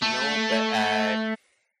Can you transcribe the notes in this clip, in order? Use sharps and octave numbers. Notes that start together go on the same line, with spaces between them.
A3